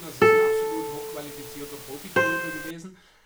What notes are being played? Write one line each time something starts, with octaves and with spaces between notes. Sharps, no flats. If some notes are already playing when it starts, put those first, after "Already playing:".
A4
C5